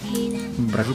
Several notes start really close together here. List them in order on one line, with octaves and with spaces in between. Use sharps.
G#3 B3 A#4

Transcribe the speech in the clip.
Про...